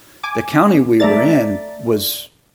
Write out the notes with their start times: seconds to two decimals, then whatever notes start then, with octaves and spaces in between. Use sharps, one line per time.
0.23 G#5 D6
1.00 A3 A4 D5 E5 A#5 A6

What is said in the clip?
the county we were in was,